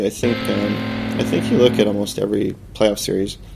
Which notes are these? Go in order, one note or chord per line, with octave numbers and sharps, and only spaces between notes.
A2 C4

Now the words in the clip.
I think um, I think you look at almost every playoff series.